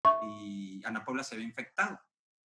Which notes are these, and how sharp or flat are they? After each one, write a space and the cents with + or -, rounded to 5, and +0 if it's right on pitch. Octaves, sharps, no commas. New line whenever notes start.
E5 +0 C#6 +0